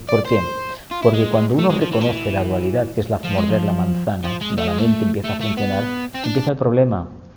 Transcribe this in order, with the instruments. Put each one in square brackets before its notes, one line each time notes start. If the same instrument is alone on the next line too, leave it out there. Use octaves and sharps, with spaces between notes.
[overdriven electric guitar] D5
C5
F4
E4
G#3
A3
G#3
F3
E3
F3
E3
F3
G#3
F3
F3
G#3
A3
G#3
A3
A3
A3
B3
C4
D4